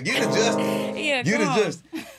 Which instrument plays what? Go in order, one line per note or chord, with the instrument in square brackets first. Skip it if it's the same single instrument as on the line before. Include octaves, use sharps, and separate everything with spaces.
[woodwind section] A2 C3 [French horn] D#3 [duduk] G#3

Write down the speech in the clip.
Get adjusted. Yeah, Get adjusted.